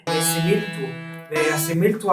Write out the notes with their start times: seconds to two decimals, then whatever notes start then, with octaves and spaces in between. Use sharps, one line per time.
0.07 E3
1.36 E4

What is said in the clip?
סימילטו. והסימילטו